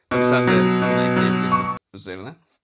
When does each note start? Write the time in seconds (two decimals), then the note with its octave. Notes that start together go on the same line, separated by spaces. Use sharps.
0.11 B2
0.47 F#3
0.82 B2
1.16 F#3
1.52 C#6